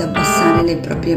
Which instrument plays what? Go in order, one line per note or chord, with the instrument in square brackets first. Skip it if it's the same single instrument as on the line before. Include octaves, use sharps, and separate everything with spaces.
[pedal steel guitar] G#3 A3 G4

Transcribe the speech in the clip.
abbassare le proprie